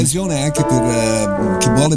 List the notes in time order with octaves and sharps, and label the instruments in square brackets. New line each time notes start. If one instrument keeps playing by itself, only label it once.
[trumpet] D4
[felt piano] E4 A4
[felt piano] F#3 B3 [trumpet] A3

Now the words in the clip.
l'occasione anche per uh, chi vuole